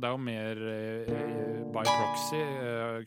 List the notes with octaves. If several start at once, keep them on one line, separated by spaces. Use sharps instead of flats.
A#2 D3
D5 G#5 B5